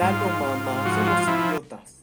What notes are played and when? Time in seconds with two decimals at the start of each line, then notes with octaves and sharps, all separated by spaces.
0.02 G#2 F4
0.43 G#2
0.85 F3 F#4
1.07 F4
1.27 F3 E4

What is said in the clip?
ano, mamá. Somos idiotas,